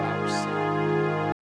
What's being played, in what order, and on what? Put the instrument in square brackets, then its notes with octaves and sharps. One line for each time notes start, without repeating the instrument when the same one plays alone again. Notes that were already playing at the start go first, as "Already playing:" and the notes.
Already playing: [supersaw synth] G#2 D#3 F4 G#4